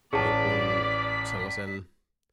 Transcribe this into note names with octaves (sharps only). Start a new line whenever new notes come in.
A1 G#4 D5 A5 B6